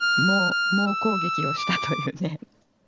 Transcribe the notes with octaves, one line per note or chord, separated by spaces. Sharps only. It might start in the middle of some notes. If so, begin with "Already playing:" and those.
Already playing: F6
F6
E6
D6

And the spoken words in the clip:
猛猛攻撃をしたというね。